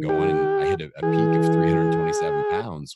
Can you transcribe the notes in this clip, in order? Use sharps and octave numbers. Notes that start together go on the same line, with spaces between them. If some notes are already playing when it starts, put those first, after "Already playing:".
Already playing: D#3
G4
E3 G#4